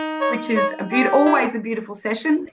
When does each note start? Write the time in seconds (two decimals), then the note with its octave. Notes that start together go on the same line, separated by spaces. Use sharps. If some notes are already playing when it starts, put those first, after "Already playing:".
Already playing: D#4
0.21 C#5
0.56 C#5
0.92 G4
1.26 E4